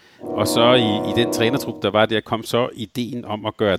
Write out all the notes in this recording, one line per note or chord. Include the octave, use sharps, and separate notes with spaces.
F#2 A#2 D#3 F#3 B3 D#4